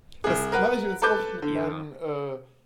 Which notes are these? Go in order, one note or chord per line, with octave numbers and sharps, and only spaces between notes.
C2 G#4
A#4 B4 F#5
A4 B4 A5 D6 G6
D3